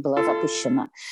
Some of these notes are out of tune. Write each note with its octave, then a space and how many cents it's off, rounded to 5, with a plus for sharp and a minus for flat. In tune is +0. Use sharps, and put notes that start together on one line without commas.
F4 -35 A4 +0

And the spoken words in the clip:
была запущена.